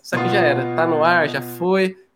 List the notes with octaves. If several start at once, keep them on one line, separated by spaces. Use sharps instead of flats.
B2 B3 F4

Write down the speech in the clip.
Só que já era, tá no ar, já foi,